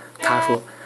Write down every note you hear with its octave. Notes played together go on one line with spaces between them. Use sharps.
E4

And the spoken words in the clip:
他说。